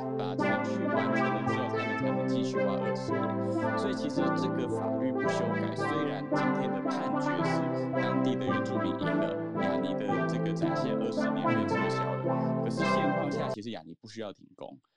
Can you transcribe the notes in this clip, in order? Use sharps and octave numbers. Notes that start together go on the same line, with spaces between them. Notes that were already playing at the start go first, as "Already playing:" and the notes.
Already playing: C3 A3 C4
A2 G3 C4 D4
D4
C3 A3 C4 E4
E4
G4
A2 A3 C4 G4
A4
C3 G3 C4
C3 G3 C4 C5
A4
A2 G3 C4 E4
E4
A2 A3 C4 D4
A2 E3 G3 C4 D4
A2 A3 C4
G4
A2 E3 G3 E4
E4
D3 C4 G4
D3 G3 C4 D4
D3 C4 E4
D4
D4
C3 E3 C4 E4
C3 G3 C4 E4
A2 G3 C4 G4
E4
A2 E3 A3 D4
D3 G3 C4 E4
A2 E3 A3 C4 G4
D3 A3 C4 E4
D3 A3 C4 D4
E4
C3 G3 C4 A4
C3 E3 A3 C4
C3 E3 G3 C4 C5
C3 A3 C4